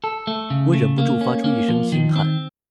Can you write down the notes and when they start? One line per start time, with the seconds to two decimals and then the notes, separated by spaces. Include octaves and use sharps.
0.04 A4
0.27 A3
0.50 C#3
0.74 A3
0.98 A#3
1.21 C#4
1.44 A#3
1.68 F3
1.92 D#3
2.16 C4